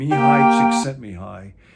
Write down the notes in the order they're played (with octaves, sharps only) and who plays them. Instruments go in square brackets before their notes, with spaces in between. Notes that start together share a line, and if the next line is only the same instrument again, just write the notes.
[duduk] A#3 [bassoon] G4 [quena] G5